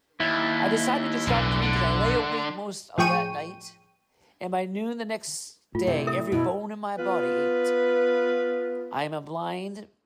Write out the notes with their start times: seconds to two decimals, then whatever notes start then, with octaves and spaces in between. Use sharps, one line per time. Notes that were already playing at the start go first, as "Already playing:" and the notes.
0.20 D#2 E4
1.27 B1 E2 A2 D3 E3
1.62 D3
2.98 A2 F3 G#4 G5 C#6 D#7
5.75 A2 F4
5.87 C3
6.07 A4 A#4 E5
6.32 B2 E4
6.99 B3 F4 B4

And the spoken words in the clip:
I decided to stop drinking. I lay awake most of that night, and by noon the next day, every bone in my body ached. I am a blind